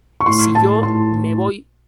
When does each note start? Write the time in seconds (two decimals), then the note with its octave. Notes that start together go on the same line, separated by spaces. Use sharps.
0.20 C#6
0.26 A2 C6
0.55 A2 A5
0.83 A2 C6
1.13 A2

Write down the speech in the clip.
Si yo me voy